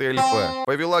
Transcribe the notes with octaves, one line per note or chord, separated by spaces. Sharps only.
C4